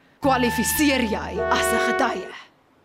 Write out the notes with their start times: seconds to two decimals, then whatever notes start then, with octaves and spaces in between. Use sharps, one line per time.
0.24 D#2 D#3 E3 A5
1.36 F#4 G#4 A#4 E5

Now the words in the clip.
Kwalifiseer jy as 'n getuie?